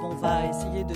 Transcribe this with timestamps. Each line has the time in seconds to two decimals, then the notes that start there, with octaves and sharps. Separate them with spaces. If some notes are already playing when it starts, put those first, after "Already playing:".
Already playing: A#2 G#3 G#5 B5
0.23 D#3 A#3 D#4 E5 G#5